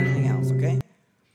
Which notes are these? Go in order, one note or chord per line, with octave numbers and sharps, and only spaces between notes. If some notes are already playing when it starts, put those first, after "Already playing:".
Already playing: C3 F#3 B6
C3
C3